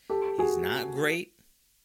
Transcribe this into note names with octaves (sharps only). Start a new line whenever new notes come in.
G4 A4
F#4 G#4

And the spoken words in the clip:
He's not great.